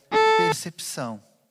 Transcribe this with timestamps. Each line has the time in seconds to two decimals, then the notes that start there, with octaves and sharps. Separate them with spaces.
0.13 A4